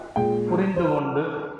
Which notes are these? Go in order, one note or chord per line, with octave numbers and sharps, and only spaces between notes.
A#2 G#3 G5
C5